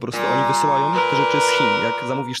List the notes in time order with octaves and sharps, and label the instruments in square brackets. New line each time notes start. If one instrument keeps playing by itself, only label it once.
[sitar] A#2 [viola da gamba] G3
[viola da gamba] A#4 B4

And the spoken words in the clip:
prostu oni wysyłają te rzeczy z Chin. Jak zamówisz